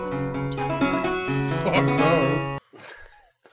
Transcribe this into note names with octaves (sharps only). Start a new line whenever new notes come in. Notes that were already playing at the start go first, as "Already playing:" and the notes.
Already playing: F#3 B4
C#3
C#3
C#3 G#4
E4
F#3 C#4
E4
F#3 F#4
C#3
E3
C#3
B3
E3 C#4
C#3